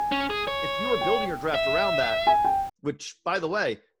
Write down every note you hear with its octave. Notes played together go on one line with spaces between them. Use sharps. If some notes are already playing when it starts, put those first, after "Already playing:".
Already playing: G#5
C#4
G#4
C#5
G5
E5
G#5
G5